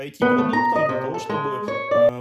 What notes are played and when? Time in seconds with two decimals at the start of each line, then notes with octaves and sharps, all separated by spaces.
0.22 B3
0.38 A3
0.53 A#5
0.76 D#5
0.89 C3
1.14 A4
1.29 G#3
1.68 C#5
1.91 D5